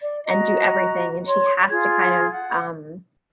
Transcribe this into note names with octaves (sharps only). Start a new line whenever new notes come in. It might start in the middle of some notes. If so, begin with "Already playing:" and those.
D5
F#4 D#5 A#5
C#5 C6
F4 G#4 G#6
F#5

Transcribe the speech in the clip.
and do everything and she has to kind of um,